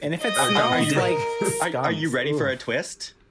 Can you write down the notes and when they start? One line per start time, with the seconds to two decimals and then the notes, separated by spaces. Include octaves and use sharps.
0.22 D#5
0.99 A#4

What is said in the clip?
And if it Are smells you- like Are, are you skunks, ready for a twist?